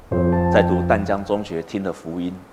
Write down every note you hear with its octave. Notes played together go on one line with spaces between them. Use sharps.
F2 F3 C4 C5
A5
G5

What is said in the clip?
在读淡江中学，听了福音，